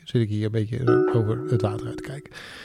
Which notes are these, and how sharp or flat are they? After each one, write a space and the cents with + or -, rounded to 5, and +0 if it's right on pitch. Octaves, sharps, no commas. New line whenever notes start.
D#4 -10 F#4 +0 E6 +10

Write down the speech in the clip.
Zit ik hier een beetje zo over het water uit te kijken.